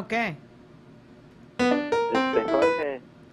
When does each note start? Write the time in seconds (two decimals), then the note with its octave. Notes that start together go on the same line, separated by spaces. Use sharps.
1.59 B3
1.71 D4
1.92 A#4
2.15 C4
2.33 A4
2.48 E4
2.62 B4